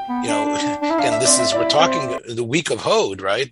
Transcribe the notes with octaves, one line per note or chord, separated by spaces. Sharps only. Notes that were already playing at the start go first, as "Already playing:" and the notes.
Already playing: G5
B3
D4
D4
D4
D4
E4
D4 F5
E5
C4 D5
E5
E4 D5
C4 C5